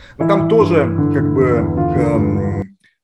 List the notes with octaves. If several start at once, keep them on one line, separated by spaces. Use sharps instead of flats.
E3 E4
E3
G2
G2
D3
D3
E2
E2
D3 F4
D3
G2
G2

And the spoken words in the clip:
Но там тоже как бы эм,